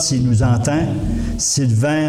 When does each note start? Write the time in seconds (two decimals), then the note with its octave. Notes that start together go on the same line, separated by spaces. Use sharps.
0.19 A1
0.42 A2
0.77 G#2 G3
1.02 E1 A#3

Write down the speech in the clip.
s'il nous entend, Sylvain